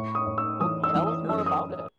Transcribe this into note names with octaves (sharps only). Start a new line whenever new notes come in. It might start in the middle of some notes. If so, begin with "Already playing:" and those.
Already playing: A2 C#6
D#6
A2
E6
E3 D#6
E6
E3
D#6
F#2 E6
D#6